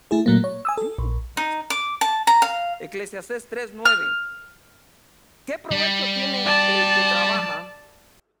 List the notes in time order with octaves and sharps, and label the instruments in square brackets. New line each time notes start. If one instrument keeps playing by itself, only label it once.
[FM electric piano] A3 E4 G#4
A#2 F#3 A3 A#3
C#5
G#5 D#6 E6
A4
A#1
[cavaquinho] D#4
D6
A5
A#5
F5
[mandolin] F6
[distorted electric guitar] G3
[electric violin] D5 A5